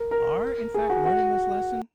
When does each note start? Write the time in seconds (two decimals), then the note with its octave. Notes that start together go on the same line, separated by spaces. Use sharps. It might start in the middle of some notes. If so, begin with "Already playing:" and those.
Already playing: A#4
0.11 A#4
0.74 G#4
0.90 F#4
1.06 F#4